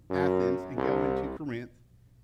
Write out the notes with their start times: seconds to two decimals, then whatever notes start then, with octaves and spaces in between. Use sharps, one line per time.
0.11 F#2
0.77 C2